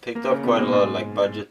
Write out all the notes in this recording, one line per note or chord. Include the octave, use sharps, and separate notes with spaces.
A#3 A#4
C#3 C#4
B2 B3
A#2 A#3
G#2 G#3